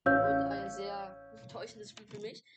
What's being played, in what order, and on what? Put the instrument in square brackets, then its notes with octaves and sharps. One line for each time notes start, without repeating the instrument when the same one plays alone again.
[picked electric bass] A1 [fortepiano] C#4 [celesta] F5 E6 G6